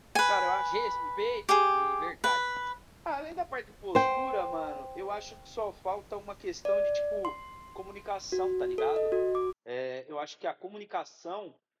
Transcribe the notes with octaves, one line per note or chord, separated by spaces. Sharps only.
B4 G#5
G4 G#4
B4
C5 G5
D5
C6
F#4
A4
D#5
F#4
D6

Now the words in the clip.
Cara, eu acho que, Respeito e verdade. além da parte de postura, mano, eu acho que só falta uma questão de, tipo, comunicação, tá ligado? É, eu acho que a comunicação